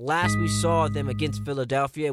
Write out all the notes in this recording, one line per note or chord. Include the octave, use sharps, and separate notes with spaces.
A1 G#2 G#3 D#6 B6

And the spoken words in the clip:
last we saw them against Philadelphia,